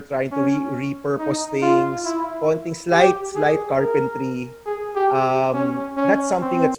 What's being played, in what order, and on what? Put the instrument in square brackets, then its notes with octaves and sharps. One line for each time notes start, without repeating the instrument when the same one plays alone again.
[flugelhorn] C#4
D#4
F4
E4
G4
G#4
A#4
G#4
G4
C#4
C#4
C4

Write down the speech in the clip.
trying to re- repurpose things, konting slight slight carpentry um, that's something that's